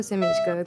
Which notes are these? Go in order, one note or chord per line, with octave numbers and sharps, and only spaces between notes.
E5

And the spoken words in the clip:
se mișcă,